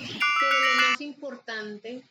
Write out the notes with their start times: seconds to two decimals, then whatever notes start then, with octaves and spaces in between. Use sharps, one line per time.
0.20 D6 F#6 C7 D7 F7
0.36 E6 B6
0.51 F#6 C#7 F7
0.63 A#6 D7 F#7
0.78 D6 F#6 A6 C7 E7 F#7